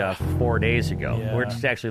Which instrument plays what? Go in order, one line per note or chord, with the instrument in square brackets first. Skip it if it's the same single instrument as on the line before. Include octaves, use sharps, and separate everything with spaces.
[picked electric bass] F1 [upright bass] F2 D#3
[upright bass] A#2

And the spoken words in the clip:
uh, four days ago. Yeah. We're just actually